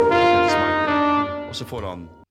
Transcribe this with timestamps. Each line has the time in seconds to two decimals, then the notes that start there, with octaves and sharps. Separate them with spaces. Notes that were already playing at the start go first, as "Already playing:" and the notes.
Already playing: A#4
0.11 F4
0.49 D#4
0.87 D4